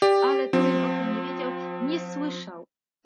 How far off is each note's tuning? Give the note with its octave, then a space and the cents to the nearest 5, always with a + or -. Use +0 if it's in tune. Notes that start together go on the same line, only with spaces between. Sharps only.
G4 +10 D5 +0
F3 +35 C4 +0